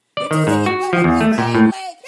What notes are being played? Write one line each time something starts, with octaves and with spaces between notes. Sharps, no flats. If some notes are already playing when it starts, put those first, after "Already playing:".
D5
D#3
G#2
F#4
F3
E2
A3
A#2
A2